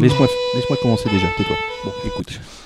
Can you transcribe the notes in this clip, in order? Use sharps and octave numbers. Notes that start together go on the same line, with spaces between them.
B4
A4
A4
B4